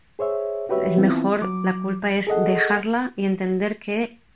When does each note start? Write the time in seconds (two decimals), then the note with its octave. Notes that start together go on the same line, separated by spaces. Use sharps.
0.19 G#4 C5 C#5 E5
0.69 F#4 G4 B4 C#5 E5
0.97 E3 B3 C4 E4 F4
1.42 F#3 D6
2.27 G#4 A4 D#5 F#5